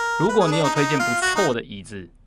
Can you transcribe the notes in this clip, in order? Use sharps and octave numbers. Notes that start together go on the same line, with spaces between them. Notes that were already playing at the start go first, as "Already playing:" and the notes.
Already playing: A#4
B4
G#4
B3
D4
D#4
D#4
F4
F#4
D#4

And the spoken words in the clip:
如果你有推荐不错的椅子，